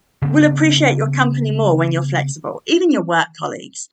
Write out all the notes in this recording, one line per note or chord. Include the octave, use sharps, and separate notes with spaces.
C#3 B3 C4